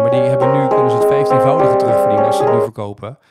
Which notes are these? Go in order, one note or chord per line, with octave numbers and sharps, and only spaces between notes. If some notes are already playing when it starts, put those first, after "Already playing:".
Already playing: C#4
G3
C4 A#4
G#3
G#3
C4
G3
G3
C#4
G#4
G#3 A#4